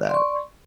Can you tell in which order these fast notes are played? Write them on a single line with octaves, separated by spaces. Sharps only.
D5 C6 C#6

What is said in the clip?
that.